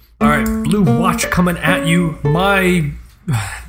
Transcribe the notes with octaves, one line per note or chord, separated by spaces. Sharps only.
A3
A#3
D5
C#4
A4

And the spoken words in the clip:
All right, Blue Watch coming at you. My